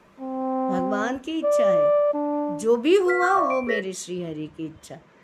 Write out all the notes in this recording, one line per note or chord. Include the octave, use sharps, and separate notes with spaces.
C4
D5
D4
B4 F5 F6 B6
F#5 C#6 E6 F6 G6
D5 E5 F5 C#6 D6
D7
G#4 B4 C#5 A#6 B6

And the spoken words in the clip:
भगवान की इच्छा है। जो भी हुआ, वो मेरे श्री हरि की इच्छा।